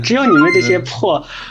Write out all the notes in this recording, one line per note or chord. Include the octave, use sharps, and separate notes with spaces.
E6
D#6
F6
C6
C7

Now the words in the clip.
只有你们这些破